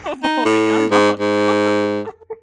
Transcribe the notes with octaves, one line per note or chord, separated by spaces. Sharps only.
D#4
A2
G#2
G#2